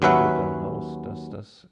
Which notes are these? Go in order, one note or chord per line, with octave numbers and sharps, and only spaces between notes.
D#2 F#3 C#4 B4 E5 F#5